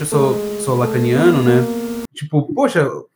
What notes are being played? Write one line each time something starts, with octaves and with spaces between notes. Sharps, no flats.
A3
G#3
A3
B3
A#3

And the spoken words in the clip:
Eu sou, sou lacaniano, né? Tipo, poxa,